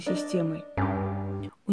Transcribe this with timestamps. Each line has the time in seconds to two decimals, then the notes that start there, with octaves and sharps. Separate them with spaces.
0.06 D4 D#5
0.77 G2 C#4 G4